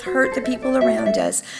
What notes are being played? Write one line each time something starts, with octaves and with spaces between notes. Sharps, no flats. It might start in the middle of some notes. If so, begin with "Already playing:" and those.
F#4 C5
C5
A4
E5
A4
D5
F#4 E5
D5
A4 E5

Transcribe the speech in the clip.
hurt the people around us,